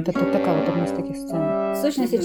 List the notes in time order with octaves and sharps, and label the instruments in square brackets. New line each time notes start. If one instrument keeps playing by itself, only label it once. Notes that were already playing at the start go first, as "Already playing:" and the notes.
[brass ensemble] G2 [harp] C#4
[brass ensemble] G3 E5